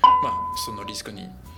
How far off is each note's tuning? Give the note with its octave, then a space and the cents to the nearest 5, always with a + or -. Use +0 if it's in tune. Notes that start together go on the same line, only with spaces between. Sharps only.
B5 +30